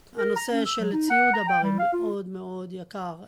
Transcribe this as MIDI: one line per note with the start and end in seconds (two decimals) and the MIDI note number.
0.18 0.36 70
0.36 0.46 82
0.51 0.65 61
0.65 0.79 88
0.80 0.92 54
0.93 1.10 63
1.10 1.30 78
1.34 1.44 82
1.48 1.60 79
1.63 1.76 55
1.79 1.90 77
1.93 2.09 65